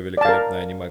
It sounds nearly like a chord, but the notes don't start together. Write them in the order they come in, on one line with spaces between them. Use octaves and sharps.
D5 A5 F5 A#4